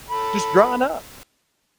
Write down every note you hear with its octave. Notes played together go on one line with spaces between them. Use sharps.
A4 B5